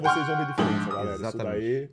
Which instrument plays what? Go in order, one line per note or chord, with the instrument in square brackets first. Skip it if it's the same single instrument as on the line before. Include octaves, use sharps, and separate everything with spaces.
[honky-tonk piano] F#5 G5 C6 C#6 F6
A#1 G#2 D4 G5 D#6 F#7
D#6